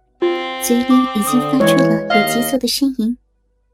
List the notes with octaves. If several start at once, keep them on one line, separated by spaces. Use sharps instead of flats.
C4 F4
D6
D3 D#6
E3 G#3 C#5
D#2 D#5 F5